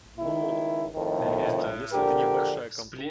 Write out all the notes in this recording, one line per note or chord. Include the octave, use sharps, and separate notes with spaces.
C#2 D#3 E4
F2 A2 D#3
A#1 D3 G4 A#4